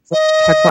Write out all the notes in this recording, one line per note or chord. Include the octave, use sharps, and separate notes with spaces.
D#5